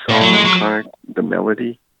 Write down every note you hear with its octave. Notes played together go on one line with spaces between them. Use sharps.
A#2
F#3
G#3
F#3